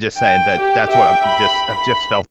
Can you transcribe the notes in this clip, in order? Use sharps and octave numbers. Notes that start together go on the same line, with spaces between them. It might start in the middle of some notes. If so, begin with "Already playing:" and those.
G5
G4
E5 G5
B5
B5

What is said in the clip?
just saying that that's what I'm just. I've just felt